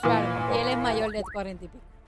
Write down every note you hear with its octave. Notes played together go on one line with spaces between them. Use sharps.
A#2 E3